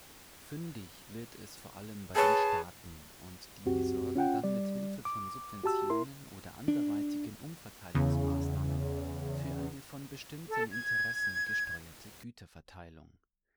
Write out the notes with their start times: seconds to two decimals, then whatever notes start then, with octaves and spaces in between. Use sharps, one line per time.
2.15 G#4 B4 C#5 A5
3.65 C#2 F#2 C4 F#4 G4
4.15 C#4 F4 F#5 G5
4.44 G3 D5
5.05 D6
5.63 F#4 G4 A5 E6
5.90 E4 A#4 C6
6.68 D4
7.95 E2 C#3
10.48 A4
10.72 G#6